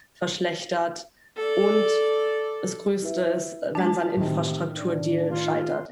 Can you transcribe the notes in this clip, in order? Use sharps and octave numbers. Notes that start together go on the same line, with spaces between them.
A4 D5
E4 B4 E5
G#3 D4 A5
A2 C3 D#3
D4
F4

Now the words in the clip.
verschlechtert. Und das Größte ist, wenn sein Infrastrukturdeal scheitert.